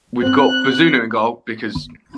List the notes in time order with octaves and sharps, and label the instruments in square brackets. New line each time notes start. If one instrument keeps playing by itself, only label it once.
[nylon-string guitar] C4 [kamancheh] F#6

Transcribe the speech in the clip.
We've got Bazunu in goal because